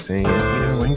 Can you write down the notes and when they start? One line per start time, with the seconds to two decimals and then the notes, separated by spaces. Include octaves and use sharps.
0.25 C#2 A2 D3 G#3 D4 C5